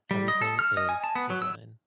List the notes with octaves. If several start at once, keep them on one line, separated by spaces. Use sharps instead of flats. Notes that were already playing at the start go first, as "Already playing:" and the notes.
G3
D#5
A4
F6
D#5
G#5
A5
B3
F#3
E6